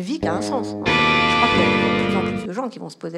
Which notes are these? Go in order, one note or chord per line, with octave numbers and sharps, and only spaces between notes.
G#2
D#2 B2 F4 A4 B4 D6
G1 G2 A#2